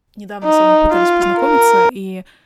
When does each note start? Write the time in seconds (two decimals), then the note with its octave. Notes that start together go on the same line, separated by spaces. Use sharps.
0.44 D#4
0.92 F4
1.40 A#4